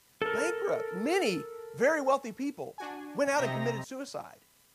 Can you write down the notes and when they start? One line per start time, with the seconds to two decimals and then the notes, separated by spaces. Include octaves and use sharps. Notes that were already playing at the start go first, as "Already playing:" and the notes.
0.22 A4 A#4
2.78 D4 F#4 G#5
3.38 C3 D#5 E5 G5 A#5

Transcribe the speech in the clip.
bankrupt. Many very wealthy people went out and committed suicide